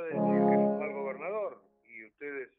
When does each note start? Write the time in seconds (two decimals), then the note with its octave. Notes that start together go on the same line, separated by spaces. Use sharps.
0.11 C#3 F3 G#3